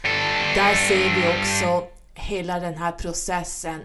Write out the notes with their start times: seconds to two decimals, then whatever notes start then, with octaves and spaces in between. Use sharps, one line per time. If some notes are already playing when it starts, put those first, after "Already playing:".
0.05 G2 A4